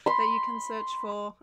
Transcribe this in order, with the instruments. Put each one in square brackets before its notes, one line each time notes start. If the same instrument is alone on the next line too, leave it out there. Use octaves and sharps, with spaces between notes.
[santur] B5 C6